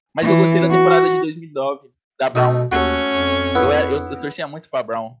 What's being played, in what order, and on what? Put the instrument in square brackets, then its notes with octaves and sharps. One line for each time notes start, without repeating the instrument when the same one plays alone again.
[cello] E3
F#4
[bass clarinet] B2 [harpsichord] A3 D#4
[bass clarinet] D#2 [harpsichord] A3 F#4 [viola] C#4 C#6
[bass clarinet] F2
[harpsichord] B3 E4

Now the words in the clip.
Mas eu gostei da temporada de 2009, da Brown. Eu, era, eu, eu torcia muito pra Brown.